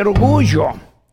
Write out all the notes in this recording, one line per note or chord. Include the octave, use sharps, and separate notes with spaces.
G#2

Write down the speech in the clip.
orgullo.